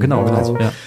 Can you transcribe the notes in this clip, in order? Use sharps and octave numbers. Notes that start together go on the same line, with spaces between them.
A#2 B4
C#5
B4
A#4
A#4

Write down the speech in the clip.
genau, genau. Also ja.